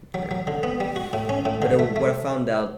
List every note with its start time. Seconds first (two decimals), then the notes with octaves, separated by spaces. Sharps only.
0.14 F#3
0.31 F#3
0.47 D3
0.63 B3
0.80 G3
0.96 F#4
1.13 A2
1.29 C#4
1.45 A2
1.62 D3
1.79 A3
1.96 A3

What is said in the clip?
yeah. But uh, what I found out